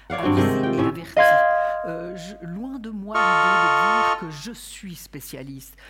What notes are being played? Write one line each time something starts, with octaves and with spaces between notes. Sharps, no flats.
C#5 D5 F5 F#5
G2 C4 F#4
C3 D#3 G#3
F4 G5
A2 C#4 E5
D#5 F5 C6 G#6
F4 A4 D#5 C#6 F6